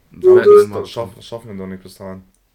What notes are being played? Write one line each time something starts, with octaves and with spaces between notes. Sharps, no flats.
F#4
G#4